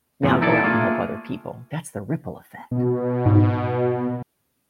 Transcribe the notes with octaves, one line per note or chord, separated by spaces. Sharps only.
E2 A2 D3 F3
D#4 E4 A4 D5
A3 A#3 D4 F4 G#4
B2
G#2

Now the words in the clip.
now go out and help other people. That's the ripple effect.